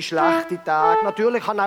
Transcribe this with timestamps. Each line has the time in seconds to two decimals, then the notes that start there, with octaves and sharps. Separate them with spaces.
0.20 E4
0.82 A4